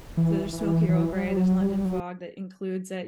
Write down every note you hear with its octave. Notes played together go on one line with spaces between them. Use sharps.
E3
E3
E3
G3
F#3
G3
F#3